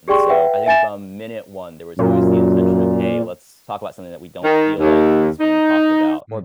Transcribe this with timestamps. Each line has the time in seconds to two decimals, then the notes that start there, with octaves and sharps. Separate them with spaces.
0.08 G4 G#4 D5 G5 C6 C#6
0.29 B4 E5 F#5 G5
0.66 E5 G#5 A6 E7
1.99 F#2 A#2
4.44 D#3
4.79 D#2
5.40 D#4